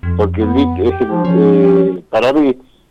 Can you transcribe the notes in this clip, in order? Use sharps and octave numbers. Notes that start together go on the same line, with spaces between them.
F2
B3
G4
F3
F3 C#4